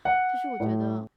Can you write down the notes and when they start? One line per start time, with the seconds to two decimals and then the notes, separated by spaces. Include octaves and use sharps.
0.05 F#5
0.60 A2